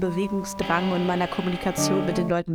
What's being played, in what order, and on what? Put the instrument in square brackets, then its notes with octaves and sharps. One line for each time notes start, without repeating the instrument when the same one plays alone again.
[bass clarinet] G3
[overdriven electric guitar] C#4 G4
[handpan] D3 F#3 D#5 [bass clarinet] D4
[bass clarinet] A3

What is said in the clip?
Bewegungsdrang und meiner Kommunikation mit den Leuten